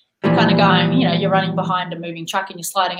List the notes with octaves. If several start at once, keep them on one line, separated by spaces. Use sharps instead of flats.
A#2 E3 F3 G3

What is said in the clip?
You're kind of going, you know, you're running behind a moving truck and you're sliding